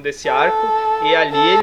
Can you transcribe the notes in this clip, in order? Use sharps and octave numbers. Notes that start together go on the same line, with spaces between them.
A4
A4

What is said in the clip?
desse arco, e ali ele